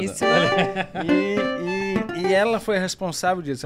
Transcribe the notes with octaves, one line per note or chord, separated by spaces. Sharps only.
G4 D5
G4
D4 C5
C4 D5
A5
A3
F4
G4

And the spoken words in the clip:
Digníssima. E, e, e ela foi responsável disso.